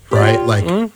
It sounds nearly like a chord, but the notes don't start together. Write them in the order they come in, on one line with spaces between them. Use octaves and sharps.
G4 D5 F4 G5 C#5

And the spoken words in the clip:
Right? Like, mm-hmm.